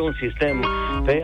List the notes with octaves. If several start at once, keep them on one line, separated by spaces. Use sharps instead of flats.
F#6
G3 C7
D#4 C#6 F6
C#3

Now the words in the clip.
un sistem pe